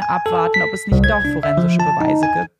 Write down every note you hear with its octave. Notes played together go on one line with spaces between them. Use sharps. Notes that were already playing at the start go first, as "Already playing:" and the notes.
G#5
A4
B6
C2
G#6
D4
E5
F3
A5
D#4
G#5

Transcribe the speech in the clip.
abwarten, ob es nicht doch forensische Beweise gibt,